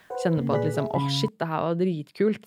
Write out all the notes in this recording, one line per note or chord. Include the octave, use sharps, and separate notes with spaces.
B4 C5 F#5
C#3 A#3
A#2 G#4 B4 D5 F#6 B6
G#4 E5
C#3 F5 B5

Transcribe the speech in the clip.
Kjenne på at liksom åh, oh, shit, det her var dritkult.